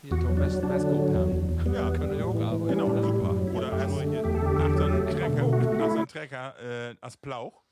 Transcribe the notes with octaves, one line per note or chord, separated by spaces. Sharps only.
E2 F#4
F#3
D4
F#3
F#3 D4
D3
F#3
E2
E2
E2
G3 B3
E2
G3
A2
E3
E3
G3 C#4
A2 D4
G3 E4
F#2
F#3
E4
A3
F#2 G4
D3
A3
E2 G4
A4
D3 G4
E2 A4
G4
F#3 A4
A3 G4
D3
B2
A3
F#4
A3
F#4
A3 E4